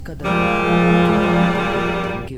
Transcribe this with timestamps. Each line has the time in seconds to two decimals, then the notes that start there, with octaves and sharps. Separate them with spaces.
0.24 A#2 F3 G3 G#3